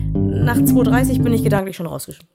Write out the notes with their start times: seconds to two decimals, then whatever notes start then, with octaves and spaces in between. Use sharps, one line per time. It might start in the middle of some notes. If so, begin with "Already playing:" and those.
Already playing: G#1
0.15 G2
0.42 D3
0.56 C#4
0.67 G#1 C4
0.93 G#1
1.20 D3